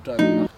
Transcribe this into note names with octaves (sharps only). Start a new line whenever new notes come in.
F3 A3 D4 D#4 F#4